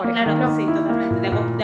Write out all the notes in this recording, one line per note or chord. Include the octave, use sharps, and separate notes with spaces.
A#3
D#3
D#3
E4
A#3
A#2
A#2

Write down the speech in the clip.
por claro, ejemplo. sí, totalmente. De a, de